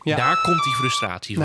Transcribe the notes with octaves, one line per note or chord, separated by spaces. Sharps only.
E6
D6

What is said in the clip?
Ja. Daar komt die frustratie van.